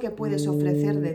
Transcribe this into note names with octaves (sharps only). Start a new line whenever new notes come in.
D3